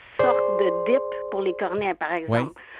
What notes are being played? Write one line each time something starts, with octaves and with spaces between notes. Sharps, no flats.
G#4 C5 D5 C6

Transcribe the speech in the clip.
sortes de dip pour les cornets, par exemple.